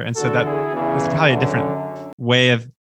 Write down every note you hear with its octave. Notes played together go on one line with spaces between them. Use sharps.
E2 D3 F#4 A4
E4 G#4
E2 C#3 E3
F#2 D3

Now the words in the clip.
And so that that's probably a different way of